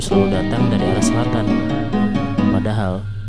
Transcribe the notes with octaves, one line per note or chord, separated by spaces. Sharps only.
G3 B3 G4
D#3 D#4
G3 B3 C#4
B2 D#4
G4
E4
A#3 C#4 D#4
B2
A#3 C#4
C#3
G#3 B3
C#3 C#4
G#3 B3 D#4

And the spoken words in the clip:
selalu datang dari arah selatan. Padahal